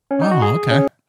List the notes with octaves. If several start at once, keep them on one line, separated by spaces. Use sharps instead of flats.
C#4
D#4
F#4
G#4
C#4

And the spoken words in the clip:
Oh, okay.